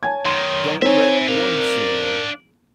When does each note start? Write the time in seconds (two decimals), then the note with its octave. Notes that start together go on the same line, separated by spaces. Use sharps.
0.03 C#5 G#5 A5 G#6
0.25 B1 D#3 C6
0.82 C4 D#4 C#5 E5 G#5
1.28 D4 A#4 F5